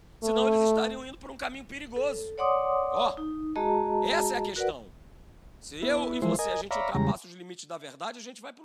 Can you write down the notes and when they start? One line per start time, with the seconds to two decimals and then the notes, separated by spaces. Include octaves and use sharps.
0.23 A3
1.96 A4
2.38 C#5 D5 F#5 C6 D6 D#6
3.17 D#4
3.56 G#3 F#4 G#4 D#5 A5 A#5
4.56 F#4 A#4 B4 D5 F#5
5.83 B3 E4
6.22 E3 F3 G#3 E4 C5
6.39 A#4 D#5 G#5
6.71 C#5 D5 E5 F5 A#5 B5
6.95 E2 C#3 G3 G#3 A#5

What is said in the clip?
Senão eles estariam indo por um caminho perigoso. Ó, essa é a questão. Se eu e você a gente ultrapassa os limites da verdade, a gente vai por